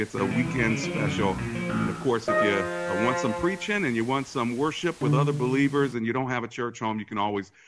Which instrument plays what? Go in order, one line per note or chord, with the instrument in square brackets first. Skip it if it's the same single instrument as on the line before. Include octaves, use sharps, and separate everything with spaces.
[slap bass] B2
E3
C2
D#3
C#3
F3
D3
F#2
B1
A#2
F3
A1
[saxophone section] F3 [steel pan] D#5
[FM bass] D3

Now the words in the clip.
It's a weekend special. And of course, if you uh, want some preaching and you want some worship with other believers and you don't have a church home, you can always